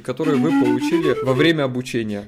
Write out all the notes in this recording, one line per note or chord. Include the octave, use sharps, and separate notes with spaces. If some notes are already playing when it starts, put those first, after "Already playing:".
C#4
B3
C#4
D4
D4
E4
F#4
A4
G#4
F#4